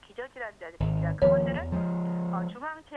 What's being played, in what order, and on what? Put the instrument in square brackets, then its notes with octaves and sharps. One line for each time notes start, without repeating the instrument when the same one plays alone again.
[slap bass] G#1
[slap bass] D#2 F3 A#3 [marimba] C#5
[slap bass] E2
F3 G3 G#3